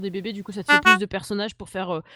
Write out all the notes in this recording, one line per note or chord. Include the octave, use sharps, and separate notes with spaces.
D4
F#4